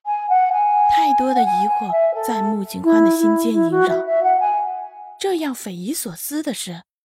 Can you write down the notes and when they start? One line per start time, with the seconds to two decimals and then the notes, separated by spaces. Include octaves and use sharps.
0.06 G#5
0.29 F#5
0.52 G#5
1.35 F#5
1.45 G#5
1.68 G#5
1.91 E5
2.14 A4
2.83 E4
3.18 E4
3.53 E4
3.70 F#4
3.88 E5
4.05 E5
4.23 F#5
4.40 G#5